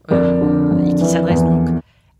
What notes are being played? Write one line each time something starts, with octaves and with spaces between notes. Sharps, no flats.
F2 A#4 D5
D3
F2
E3
E2